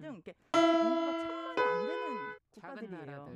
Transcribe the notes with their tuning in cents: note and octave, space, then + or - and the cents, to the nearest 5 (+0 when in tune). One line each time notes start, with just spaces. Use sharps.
E4 +0 E5 +45
G#4 +30 B4 +10